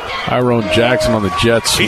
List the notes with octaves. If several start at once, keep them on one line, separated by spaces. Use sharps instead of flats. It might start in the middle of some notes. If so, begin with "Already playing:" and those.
D#4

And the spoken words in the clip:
Tyrone Jackson on the jet sweep.